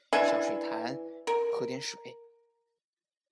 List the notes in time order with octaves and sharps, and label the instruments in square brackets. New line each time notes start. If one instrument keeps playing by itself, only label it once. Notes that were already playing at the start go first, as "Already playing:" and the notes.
[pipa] E3 D4 E5 G#5
A#4